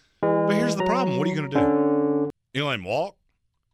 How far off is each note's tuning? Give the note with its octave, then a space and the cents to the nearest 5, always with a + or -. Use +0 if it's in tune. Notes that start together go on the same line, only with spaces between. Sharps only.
E3 +0 G#3 -35
F#3 +0 A#5 +0
D3 +0 C#4 -5